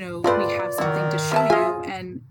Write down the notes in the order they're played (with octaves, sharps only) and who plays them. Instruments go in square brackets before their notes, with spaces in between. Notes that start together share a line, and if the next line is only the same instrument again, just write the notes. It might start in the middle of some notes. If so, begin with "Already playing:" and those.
[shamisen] G#3 A3 C4 [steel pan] F4 B4 [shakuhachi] D5
[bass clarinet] D#3 [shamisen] E4 F#4
[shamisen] G3 G#5 A5 [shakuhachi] E5
[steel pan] F4 G#4 F5 [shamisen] D#5 G#5